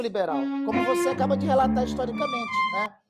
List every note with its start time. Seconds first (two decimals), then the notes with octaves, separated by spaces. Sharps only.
0.31 C#4
0.72 F4
1.16 G2
1.60 D2
2.18 D6
2.51 C6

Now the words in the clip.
liberal, como você acaba de relatar historicamente. Né?